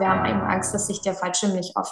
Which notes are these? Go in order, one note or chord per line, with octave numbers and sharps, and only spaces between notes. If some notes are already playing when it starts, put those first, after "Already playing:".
F#2 B2 E3 F#3 C4 G4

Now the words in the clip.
Wir haben eben Angst, dass sich der Fallschirm nicht